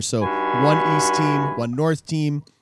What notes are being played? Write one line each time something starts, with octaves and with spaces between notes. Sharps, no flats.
G2 D#4 F#4 G#5 B5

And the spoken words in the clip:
So one East team, one North team,